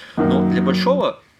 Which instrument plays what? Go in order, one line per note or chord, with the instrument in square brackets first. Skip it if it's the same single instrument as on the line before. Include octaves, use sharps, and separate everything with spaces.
[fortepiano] F#2 D#3 A#3 [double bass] F#3